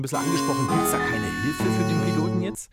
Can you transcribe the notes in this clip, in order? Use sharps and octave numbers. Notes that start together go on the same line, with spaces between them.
C#3 A#3 F#4 C6
E1 E3 G#3 F4 F#5 D#6
F#4 A6
A2 F#3